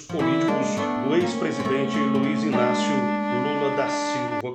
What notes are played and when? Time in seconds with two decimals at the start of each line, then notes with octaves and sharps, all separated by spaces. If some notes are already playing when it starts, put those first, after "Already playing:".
0.09 F3
0.19 D3 E3 E4
0.48 G#3 A#3 D4
0.77 A3 B3 D4
1.20 A#3 C4 C#4
1.60 C4
1.65 A3 B3
1.94 A3 B3
2.15 C4
2.23 A3 B3
2.52 G#3 A#3 D4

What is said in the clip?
políticos do ex-presidente Luiz Inácio Lula da Silva?